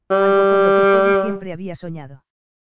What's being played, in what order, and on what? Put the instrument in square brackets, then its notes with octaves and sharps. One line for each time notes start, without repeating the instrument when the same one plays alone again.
[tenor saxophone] G3